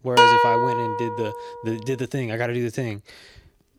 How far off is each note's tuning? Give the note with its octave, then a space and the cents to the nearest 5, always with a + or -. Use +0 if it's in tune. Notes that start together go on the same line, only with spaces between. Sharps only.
A#4 +45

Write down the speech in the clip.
Whereas if I went and did the, the did the thing, I got to do the thing.